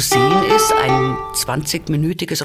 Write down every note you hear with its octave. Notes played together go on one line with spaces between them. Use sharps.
G4
G4
A4
A4
G4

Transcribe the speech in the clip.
sehen ist. Ein 20-minütiges